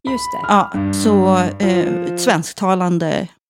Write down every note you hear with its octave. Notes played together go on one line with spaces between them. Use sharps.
B5
F6
G2
F3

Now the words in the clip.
Just det. Ja, så eh, ett svensktalande,